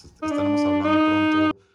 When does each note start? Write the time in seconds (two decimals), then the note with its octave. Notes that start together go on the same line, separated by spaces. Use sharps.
0.22 D#4
0.31 D4
0.85 D#4